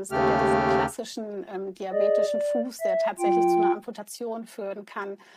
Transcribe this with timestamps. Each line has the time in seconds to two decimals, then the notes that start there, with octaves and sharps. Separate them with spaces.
0.12 D#2 C#3 A3 G4 F6
1.92 G#4 D5 D#5
2.26 D5
2.80 E5
3.19 F4 G5